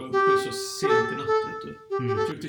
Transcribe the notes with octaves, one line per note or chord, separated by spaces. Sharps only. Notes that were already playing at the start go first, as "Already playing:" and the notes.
G4
G4
A4
A4
G4
G4
A4